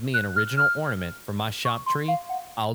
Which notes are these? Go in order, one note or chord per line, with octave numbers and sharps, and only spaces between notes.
F#6
F6
F6
C#6
C6
F5
F#5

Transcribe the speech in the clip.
me an original ornament for my shop tree, I'll